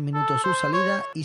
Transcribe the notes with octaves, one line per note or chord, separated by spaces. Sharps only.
A4
C5
C#5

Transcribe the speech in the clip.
minutos su salida y